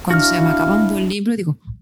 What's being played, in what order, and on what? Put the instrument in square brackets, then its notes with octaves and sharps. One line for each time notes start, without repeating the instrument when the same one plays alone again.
[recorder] D4 [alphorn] E4 [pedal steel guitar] F#4 F6 [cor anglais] F5